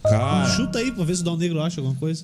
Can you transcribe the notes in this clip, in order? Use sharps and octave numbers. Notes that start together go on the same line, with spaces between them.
G#2 D#5
C#6
D#3 F#3
F6